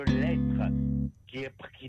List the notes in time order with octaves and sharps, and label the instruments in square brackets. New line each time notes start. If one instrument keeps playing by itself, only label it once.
[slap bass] C#2 B3